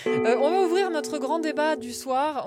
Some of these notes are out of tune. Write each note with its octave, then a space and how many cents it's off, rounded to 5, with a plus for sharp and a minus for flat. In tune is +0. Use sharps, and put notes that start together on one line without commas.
B3 +0 F#4 +40 A4 +0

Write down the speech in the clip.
Euh, on va ouvrir notre grand débat du soir.